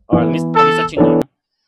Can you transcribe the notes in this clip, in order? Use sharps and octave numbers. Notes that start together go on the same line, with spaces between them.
E3 B3 E4 B4
A4
E3 B3 D4 A4 C#5